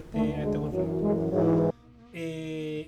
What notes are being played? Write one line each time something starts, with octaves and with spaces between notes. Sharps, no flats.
D2 D3 A3
G#3
F#2 E3 F#3
G#3
G#2 E3 F#3